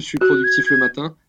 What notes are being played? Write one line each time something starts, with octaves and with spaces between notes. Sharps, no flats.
F#4 F#6
G#6
G#6